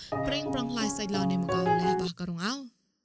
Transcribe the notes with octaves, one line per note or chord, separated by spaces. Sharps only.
C#3 D#5
C#3
C#4
C#3
F#4 C#5
G#4
F#4 G#4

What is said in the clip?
ប្រេងប្រងឡៃសៃឡនេមកោលះបះករងអោង